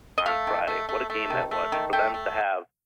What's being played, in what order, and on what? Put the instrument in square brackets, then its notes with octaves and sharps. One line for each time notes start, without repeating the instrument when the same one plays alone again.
[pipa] D#5
A3 F5
D#3
A3
A3
A3
D#3
A3
D#3
A3 G5
A3